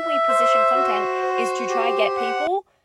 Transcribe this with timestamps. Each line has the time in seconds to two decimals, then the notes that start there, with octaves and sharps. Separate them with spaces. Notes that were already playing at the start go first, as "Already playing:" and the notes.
Already playing: E5
0.28 C5
0.74 F#4
1.23 C5
1.69 G4
2.16 F#5